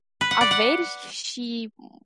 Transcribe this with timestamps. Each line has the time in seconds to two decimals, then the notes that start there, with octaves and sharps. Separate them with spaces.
0.21 B4
0.31 F#5
0.41 D5
0.51 F#5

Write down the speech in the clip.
averi și